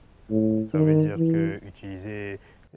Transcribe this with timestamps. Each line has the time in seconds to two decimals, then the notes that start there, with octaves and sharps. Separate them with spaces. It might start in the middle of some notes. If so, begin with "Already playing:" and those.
0.31 A2
0.74 D#3
1.17 E3